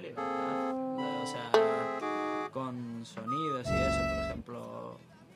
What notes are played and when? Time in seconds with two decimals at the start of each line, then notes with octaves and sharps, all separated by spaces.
0.17 A#3 C4 G#4 A4
0.98 D3 B5
1.54 A3 C4 G#4 E5
2.02 D#4 F#4 G#4 D6
3.27 D#6
3.65 F#1 C#2 E5